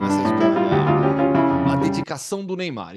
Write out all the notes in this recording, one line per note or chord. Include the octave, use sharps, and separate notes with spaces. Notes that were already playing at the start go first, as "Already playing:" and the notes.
Already playing: G2
D4
A2
G3 E4
G3 F4
D2 G4
D2 F4
C#4 G4
C#4 F4
C#3 E4
F2
C#3
G3